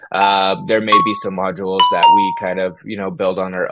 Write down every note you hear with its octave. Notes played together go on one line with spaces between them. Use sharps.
A5
C#6
B5
A#5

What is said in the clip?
Uh, there may be some modules that we kind of you know build on our